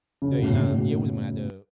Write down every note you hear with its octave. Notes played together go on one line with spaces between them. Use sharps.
C#3
B2
A2 C#3
A2 C#3
B2
A2